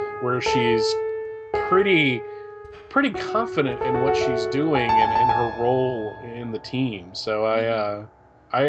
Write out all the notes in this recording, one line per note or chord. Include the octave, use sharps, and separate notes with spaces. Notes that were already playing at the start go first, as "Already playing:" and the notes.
Already playing: G#4
A4
G#4
F#4
G#4
A4
F#4
F#4
E5
G#5
A5
G#5
A5
G#5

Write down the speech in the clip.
where she's pretty pretty confident in what she's doing and, and her role in the team so i uh I,